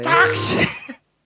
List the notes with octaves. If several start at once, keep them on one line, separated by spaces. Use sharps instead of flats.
G#4 A#4
G#2
F4 G4
F#4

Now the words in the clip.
ya. Caks.